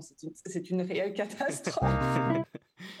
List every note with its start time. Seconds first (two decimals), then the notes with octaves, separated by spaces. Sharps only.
1.82 C2 A#3 D#4
2.01 C3
2.26 C2 E4